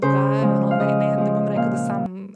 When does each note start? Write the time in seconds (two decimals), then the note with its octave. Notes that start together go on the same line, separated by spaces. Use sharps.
0.02 C#3 C5
0.41 F3 G#3
0.71 F5
0.80 C#3 D#5
1.18 F3 G#3
1.56 A#2 F5